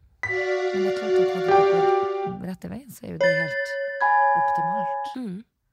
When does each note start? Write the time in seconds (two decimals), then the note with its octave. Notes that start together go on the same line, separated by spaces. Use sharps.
0.23 F#4 D5 F5 B6
1.48 G4 G5
3.21 C#5 A6
4.01 G#5 B5 G#6